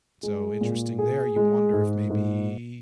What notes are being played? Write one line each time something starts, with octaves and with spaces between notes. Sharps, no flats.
G#3
A#2
G#4
G#3
G#2
G#2